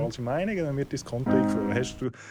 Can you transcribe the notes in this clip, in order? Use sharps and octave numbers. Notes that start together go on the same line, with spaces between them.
G#2 C4 D#4